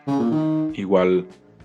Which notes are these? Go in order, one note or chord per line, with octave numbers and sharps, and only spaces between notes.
C#3
A#2
D#3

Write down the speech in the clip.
Igual